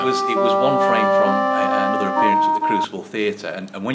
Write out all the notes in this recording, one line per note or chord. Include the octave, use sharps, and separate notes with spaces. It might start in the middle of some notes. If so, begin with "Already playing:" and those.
Already playing: G4
G3
D5
C4
D5
D#4
D#4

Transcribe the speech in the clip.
It was. It was one frame from a, another appearance at the Crucible Theatre, and, and when